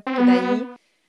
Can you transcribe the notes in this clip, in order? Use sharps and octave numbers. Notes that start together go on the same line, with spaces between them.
C4
B3